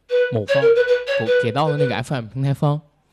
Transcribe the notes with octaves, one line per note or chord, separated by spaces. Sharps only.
B4
C#5
A#4
B4
B4
C#5
B4
B4
B4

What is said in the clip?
某方，给给到了那个 FM 平台方。